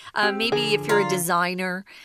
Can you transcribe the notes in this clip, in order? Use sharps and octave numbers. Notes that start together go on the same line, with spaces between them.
C4 G4
D3 F3 G#4 A#4
F4 D5 A#5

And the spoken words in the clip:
Uh, maybe if you're a designer,